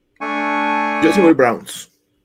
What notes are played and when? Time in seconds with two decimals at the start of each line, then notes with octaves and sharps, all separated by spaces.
0.21 A3 D4 G#5 C#6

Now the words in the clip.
Yo sí voy Browns.